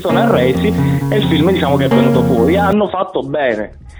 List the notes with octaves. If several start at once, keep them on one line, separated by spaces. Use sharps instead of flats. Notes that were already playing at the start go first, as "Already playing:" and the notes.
C#3 A#3 C#4
F2
F2
C#3
C#3
F2
F2
C#3
C#3 A#3 C#4
F2
F2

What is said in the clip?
sono arresi e il film diciamo che è venuto fuori. Hanno fatto bene.